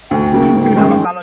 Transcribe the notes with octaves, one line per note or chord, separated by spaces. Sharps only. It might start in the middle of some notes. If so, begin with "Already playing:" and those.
D2 G5
C#3 F#3 A#3
G#2
D#3 G#3 C#4